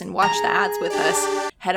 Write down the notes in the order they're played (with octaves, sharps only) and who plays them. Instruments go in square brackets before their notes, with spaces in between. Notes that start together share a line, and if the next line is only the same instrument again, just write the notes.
[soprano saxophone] G#4 [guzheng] A#5
[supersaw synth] D4 G4 D5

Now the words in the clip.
and watch the ads with us, head